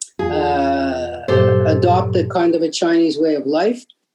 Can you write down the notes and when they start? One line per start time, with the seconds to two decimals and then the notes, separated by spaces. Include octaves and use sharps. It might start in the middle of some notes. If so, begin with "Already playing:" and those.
0.19 E2 F4 G#4
1.28 G2 A#2 F#3 G4 A4 C5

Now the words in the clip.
uh, adopt a kind of a Chinese way of life